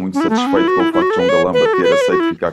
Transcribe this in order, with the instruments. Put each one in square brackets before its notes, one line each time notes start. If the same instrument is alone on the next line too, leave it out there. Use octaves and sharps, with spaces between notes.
[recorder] C#4
E4
A3
B3
C#4
E4
F#4
E4
E4
F#4
A4
B4
C#5
B4
A4
F#4
B4
C#5
B4
F#4
E4